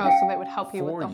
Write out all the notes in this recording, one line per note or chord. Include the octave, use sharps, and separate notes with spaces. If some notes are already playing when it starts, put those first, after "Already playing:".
C#4 F5 G5